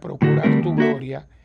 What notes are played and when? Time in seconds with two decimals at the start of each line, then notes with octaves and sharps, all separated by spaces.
0.22 A2 D3 A3 F#4
0.43 D3 G3 A3 C4 A#4
0.61 D#2
0.78 A#3 F#4 E5